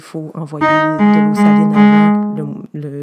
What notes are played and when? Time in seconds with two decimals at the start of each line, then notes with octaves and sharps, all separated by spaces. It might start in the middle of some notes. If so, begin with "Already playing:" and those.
0.62 D#4
0.99 G#3
1.37 G#3
1.75 G#3